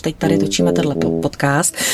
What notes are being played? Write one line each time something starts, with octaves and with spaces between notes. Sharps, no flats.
G2
F2
E2